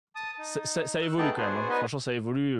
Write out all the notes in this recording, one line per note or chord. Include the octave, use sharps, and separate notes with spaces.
A5 D#6
D#4
E6 F#6
A3 B3 D#4 G#4 G5 A5
B3 D4 F#4 G#4 C5 G#5
B3 D#4 B4 D#5 G#5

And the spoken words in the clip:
ça, évolue quand même. Hein. Franchement, ça évolue.